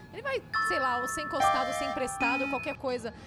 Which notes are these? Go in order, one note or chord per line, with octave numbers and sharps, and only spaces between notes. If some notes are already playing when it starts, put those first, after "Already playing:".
C#6 E6 A6
D#5 F5 G5 D6
C#4 D#7